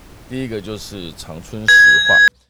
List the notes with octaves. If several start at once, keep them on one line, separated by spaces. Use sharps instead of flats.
G#6